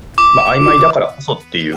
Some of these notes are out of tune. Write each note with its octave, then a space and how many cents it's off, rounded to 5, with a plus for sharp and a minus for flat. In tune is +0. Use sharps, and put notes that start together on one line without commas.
D6 -5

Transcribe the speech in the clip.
まあ、曖昧だからこそっていう。